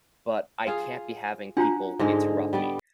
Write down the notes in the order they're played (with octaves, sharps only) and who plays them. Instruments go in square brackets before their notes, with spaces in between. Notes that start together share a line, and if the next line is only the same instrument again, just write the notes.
[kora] F4 G#4 F5
[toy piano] D4 F4 A#5 [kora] F#5
[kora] G#2 D3 G#3
G3 B3 D5